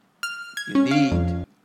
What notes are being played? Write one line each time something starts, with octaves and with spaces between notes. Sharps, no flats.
F6
G#6
C#4
F5
F2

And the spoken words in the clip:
you need